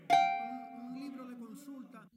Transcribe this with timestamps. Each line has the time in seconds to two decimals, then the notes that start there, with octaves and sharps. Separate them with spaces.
0.10 F5 G5